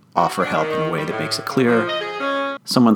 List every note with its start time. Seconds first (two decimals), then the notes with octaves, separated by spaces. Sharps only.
0.17 F#4
0.41 D4
0.57 D#3
0.96 G3
1.11 A2
1.50 C#3
1.67 F3
1.87 D#5
2.01 G#4
2.20 C#4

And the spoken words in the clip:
offer help in a way that makes it clear someone